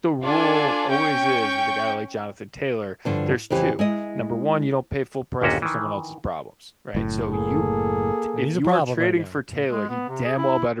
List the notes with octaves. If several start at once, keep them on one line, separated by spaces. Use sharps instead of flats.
D4 F4 A4 G#5
C#4 G5 C#6 G6
G2 D3 F3
F2 C#3 E3 G4
G#3 E4 D#5
G1 D#2 A#2 C#4 F#4
D#3 E3
F#1 A2
A#3 G#4 A4
G#3
B3
C3
G#4
E4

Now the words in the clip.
the rule always is with a guy like Jonathan Taylor. There's two. Number one, you don't pay full price for someone else's problems, right? So you, and if you are trading right for Taylor, he damn well better